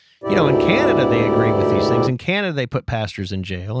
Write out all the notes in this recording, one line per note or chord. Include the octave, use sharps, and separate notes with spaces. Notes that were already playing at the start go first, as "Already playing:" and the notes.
D2 G#2 B2 E4 G4 D5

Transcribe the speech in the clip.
you know, in Canada they agree with these things. In Canada they put pastors in jail.